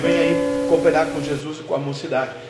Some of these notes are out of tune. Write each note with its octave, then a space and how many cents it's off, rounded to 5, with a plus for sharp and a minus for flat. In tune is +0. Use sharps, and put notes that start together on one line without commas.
C#4 +45 B4 +45